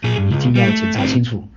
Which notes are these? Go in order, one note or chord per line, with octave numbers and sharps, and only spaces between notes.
A#2 G#4
G2
C#2
G3
A3
A2 C4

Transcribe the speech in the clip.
一定要检查清楚。